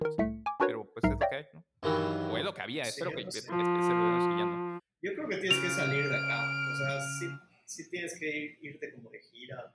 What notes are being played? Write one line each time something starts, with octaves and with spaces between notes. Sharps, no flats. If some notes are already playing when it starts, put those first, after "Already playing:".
D#3 A#4
C2 A2 A3 B6 C#7
G#5 D6
C#4 D4 F#4 A#4 B4 C#5
B1 G#2 A#4 E5 A#5 C7
C#5 D5 E5 F5 G5 A#6
G2 D#3 E3 F#3
F3
C#3 F6 D7 F7